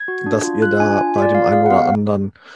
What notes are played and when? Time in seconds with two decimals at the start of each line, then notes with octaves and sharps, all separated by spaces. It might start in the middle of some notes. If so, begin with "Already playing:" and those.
Already playing: G#6
0.08 F#4
0.26 D4
0.44 F4
0.62 F4 F#6
0.80 D4 G#5
0.98 F4 G#5
1.16 F4
1.22 D5
1.35 F4 F5
1.52 G#4 F5
1.66 F#5
1.70 B3 F5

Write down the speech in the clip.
dass ihr da bei dem einen oder anderen